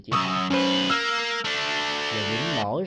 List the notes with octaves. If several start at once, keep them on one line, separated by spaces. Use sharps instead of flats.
C#2 F#2 C#6 D#6 E6
F#2 C#4 B4 C5
A#3 E6 F6
A3 D4